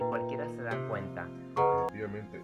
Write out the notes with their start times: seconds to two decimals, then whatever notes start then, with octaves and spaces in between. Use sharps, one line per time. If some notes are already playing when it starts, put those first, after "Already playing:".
Already playing: A#2 B4 E5 G5 A#5
0.71 C3
1.56 C#3 B4 D#5 F#5 A#5 C#6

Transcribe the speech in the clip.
y cualquiera se da cuenta. Definitivamente.